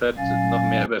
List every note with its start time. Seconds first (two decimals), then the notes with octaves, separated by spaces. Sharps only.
0.17 A#2 F#3 C#4 F5 G#5 A6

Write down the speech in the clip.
hat, noch mehr über